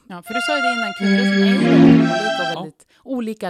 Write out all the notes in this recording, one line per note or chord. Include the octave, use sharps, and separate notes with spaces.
F5 F6
G3 G#6 C#7
E3 A#3 C#4 F4
E5 G5 G6